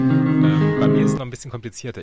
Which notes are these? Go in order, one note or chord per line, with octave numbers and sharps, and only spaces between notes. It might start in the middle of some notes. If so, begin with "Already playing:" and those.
Already playing: C3
D#3
D#3
D#3
G#3
C3
D#3